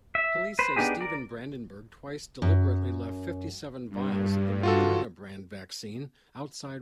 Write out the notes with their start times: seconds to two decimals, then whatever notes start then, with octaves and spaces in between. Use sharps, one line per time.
0.15 E5
0.59 B4 C5
0.76 B3 D4 D#4 G4 G#4
1.01 A#4 D5
2.42 F#2
3.89 G2
4.63 F4 F#4 A4